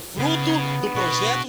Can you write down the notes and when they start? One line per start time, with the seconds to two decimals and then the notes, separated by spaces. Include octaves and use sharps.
0.19 C#3 B3
0.58 B3
0.95 B2 F#4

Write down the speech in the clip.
fruto do projeto